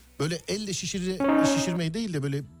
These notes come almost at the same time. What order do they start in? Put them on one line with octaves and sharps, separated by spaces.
C#4 C#5 D#4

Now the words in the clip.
böyle elle şişiri, şişirmeyi değil de böyle